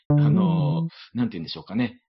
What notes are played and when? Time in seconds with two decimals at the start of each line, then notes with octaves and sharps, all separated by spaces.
0.10 D3
0.34 F#3
0.46 E3
0.60 D3
0.72 E3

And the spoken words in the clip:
あの、なんて言うんでしょうかね。